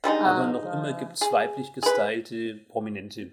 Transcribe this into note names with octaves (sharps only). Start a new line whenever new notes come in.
D3 G3 G#3 D#4
G#4
G#4 B4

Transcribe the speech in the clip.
aber, noch immer gibt es weiblich gestylte Prominente.